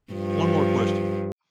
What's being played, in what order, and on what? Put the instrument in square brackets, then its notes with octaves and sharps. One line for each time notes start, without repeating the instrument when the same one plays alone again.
[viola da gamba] G2 F3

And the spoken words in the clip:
One more question.